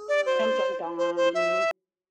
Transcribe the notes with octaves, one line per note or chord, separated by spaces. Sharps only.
D5
C5
C5
C5
E5